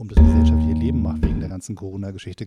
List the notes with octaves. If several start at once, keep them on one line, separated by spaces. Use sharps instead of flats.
D#2
D#3